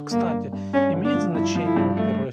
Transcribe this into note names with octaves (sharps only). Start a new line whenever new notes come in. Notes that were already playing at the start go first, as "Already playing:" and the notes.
Already playing: D3
G2 A#3
G2
G2
G2 C#4
D3
D4
F3
G2 E4
F3
E4
G2
A3